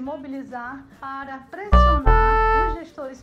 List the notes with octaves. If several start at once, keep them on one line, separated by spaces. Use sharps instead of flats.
B1 D5
E1 A4